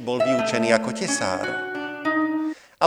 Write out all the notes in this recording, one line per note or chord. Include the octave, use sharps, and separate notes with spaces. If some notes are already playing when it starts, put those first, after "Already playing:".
E5
A3
C#4
F#4
D4
D#4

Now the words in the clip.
bol vyučený ako tesár. A